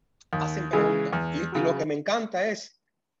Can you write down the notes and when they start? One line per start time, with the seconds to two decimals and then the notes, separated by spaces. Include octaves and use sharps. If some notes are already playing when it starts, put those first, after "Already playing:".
0.33 D#2
0.73 C#3 E3 G#3
1.13 E2
1.52 C#3 F#3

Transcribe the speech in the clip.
hacen preguntas. Y, y, lo que me encanta es